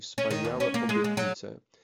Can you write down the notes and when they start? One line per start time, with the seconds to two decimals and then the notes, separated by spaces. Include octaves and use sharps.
0.18 C#4
0.31 D#3
0.45 D#2
0.60 C#4
0.74 A#3
0.89 G#3
1.04 G#3
1.17 F#3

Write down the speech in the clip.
wspaniałe obietnice,